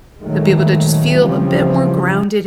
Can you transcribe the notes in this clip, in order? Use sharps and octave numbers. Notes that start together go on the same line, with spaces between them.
A#2 D#3 F#3 G#3 A3
C#3 E3 F3 G3 C4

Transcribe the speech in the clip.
You'll be able to just feel a bit more grounded